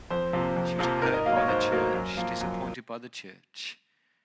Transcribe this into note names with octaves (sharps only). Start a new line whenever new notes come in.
F2 C5
C3 F3 A#3
F2
C3 F3 A#3
G#2 A#4
D#5
F#3 A#3 F5
C#5
G#2 C5
F#3 A#3 A#4
F#2
F3 A#3
F#2